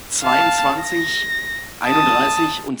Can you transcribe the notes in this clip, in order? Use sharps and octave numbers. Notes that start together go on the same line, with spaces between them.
F5 A5
A#6
A5 D#6